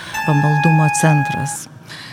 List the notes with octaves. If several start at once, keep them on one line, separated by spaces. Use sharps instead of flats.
G#5 A5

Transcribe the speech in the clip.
pamaldumo centras.